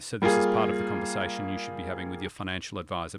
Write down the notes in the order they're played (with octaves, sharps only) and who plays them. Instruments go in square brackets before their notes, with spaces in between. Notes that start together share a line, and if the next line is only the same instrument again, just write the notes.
[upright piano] G3 A#3 F4 G#4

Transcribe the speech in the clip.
So this is part of the conversation you should be having with your financial advisor.